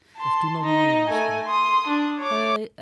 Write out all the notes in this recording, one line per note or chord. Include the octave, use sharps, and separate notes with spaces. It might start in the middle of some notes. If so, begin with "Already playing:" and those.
A5 C6
D#4 D#5
A3 G#5
C6 D#6
D4
C#5 D6